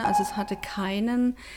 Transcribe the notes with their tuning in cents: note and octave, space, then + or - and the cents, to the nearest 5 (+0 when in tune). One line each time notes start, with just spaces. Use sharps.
G#5 +0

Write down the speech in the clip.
Also es hatte keinen,